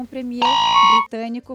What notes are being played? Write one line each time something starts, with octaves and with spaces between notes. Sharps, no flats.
A#5 B5
C#6